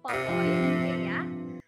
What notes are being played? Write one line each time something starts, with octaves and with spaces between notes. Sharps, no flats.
A#2
C3 G4
F3
G2
C4